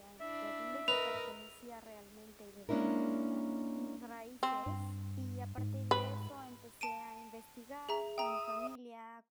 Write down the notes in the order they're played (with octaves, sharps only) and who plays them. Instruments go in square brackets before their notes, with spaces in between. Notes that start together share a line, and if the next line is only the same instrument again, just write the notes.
[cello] D4 E4 [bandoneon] E5
[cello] A#4 D#5 [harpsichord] B4 [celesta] F7
[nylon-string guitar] G#3 A#3 C#4 D4 E4 A#4
[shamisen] C4
[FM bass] G2
G#2
[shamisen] B4
[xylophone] A5 D7 D#7
G#4 E5 A#5
[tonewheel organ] E5 D#6 [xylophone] G5 A#5